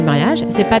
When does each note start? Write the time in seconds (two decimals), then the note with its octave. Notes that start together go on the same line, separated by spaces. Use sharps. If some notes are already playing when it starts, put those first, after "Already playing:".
Already playing: A#2 A#3 D4
0.55 D3 A#3 C#4 G4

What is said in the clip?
de mariage, c'est pas